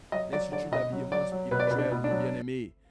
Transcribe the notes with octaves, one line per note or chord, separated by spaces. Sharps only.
F#3 D#5
F#3 D5
D3 D5
B2 D#5
F#3
F#3 D5
F#3
B2 B4
D5
B4
B2
D4
B2
D4
F#3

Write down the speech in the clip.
L'Institut d'habillement spirituel, mon bien-aimé,